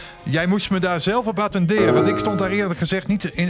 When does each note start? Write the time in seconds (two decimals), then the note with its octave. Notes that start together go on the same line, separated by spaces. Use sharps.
1.78 A2
1.88 B2
1.98 G#2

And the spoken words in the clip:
Jij moest me daar zelf op attenderen, want ik stond daar eerlijk gezegd niet in